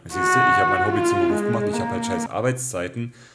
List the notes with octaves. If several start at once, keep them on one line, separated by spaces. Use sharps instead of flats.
F#4
F4
G#3
A#3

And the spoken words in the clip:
Siehst du, ich habe mein Hobby zum Beruf gemacht und ich habe halt scheiß Arbeitszeiten,